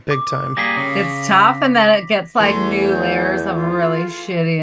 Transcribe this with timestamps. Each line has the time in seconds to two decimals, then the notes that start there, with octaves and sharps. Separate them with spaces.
0.11 D6
0.57 G3 A#3 G#4 A#6 B6
0.77 C#3
2.40 E2 E3 A3 C6
2.89 G6
3.53 F4